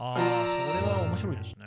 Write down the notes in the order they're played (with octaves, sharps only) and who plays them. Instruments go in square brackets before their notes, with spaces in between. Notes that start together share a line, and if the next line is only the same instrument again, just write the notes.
[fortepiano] F3 [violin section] D5 A#5 E6
[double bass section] F#2 A2